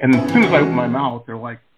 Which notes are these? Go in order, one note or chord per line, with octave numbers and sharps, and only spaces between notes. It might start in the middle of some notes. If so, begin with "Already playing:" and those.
C#3 B3 E4
E3
G#3 C#4 F#4
C#4 F#4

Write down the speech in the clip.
And as soon as I open my mouth, they're like,